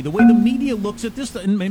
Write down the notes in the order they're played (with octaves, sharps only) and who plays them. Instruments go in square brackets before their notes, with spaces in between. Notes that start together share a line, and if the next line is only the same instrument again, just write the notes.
[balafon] A#3